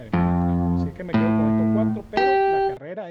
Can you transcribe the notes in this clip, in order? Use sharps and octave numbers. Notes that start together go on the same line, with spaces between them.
F2
A2
G4